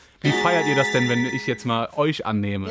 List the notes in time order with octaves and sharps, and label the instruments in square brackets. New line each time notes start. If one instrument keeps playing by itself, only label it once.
[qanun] G#3 F#4 D#5 [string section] A#5 A6 [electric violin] B6